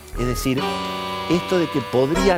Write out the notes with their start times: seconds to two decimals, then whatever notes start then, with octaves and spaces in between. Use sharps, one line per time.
0.13 D#1 G#4
0.58 F#2 F#3 G4 B4 D5 B5
2.15 D1 C4 A#4 E5